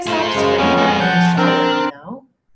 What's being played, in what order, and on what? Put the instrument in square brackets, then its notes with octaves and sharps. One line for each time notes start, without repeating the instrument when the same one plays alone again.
[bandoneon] A3 F4 [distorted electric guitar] G#4 C5
[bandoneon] F#2 C#3 G#3
[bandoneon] F2 B3 C#4 [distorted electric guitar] B4 F5
[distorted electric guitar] A3 G#5
[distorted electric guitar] F3 [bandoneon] F#5 A5 G6
[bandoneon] C4 A#4 [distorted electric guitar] D4